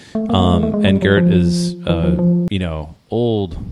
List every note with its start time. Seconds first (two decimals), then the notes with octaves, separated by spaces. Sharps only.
0.15 A3
0.29 A#3
0.39 A#3
0.44 A3
0.54 G#3
0.63 A3
0.74 G#3
0.87 G3
1.02 F#3
1.17 F3
1.89 E3
2.03 F3
2.19 F3